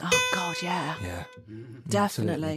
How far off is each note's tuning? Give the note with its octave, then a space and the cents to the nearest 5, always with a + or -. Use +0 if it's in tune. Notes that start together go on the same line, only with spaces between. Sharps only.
B4 +30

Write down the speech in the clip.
Oh God, yeah, Yeah, definitely.